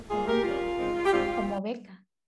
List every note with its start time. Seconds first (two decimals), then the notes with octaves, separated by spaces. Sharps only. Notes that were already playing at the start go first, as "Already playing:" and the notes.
0.10 G#2 G3 A#3 F4 G#4
0.27 G4 A#4
0.44 C3 D#3 G3 C#4 F4
0.78 C#3 G#3 C4 D#4
1.05 G4
1.12 G#2 G3 C4 F4